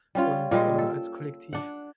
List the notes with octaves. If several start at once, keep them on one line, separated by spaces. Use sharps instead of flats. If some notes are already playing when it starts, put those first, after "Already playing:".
G3 C#4 F4
A#2 G3 G#3
A4
D4 F#5